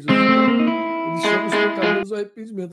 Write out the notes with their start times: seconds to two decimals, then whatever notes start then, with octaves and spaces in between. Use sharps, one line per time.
0.09 G#3 C4
0.29 A3
0.48 A#3
0.60 D#4
0.67 E4
1.24 G#3
1.53 G#3
1.83 G#3 F4